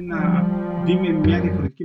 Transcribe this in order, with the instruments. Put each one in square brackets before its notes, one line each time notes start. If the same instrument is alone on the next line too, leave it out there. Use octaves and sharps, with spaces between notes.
[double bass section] F3 G3
[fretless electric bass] F#2